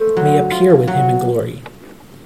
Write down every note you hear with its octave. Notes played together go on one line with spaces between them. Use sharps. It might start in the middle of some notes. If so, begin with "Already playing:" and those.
Already playing: A3 C5
F#3
F4
F#3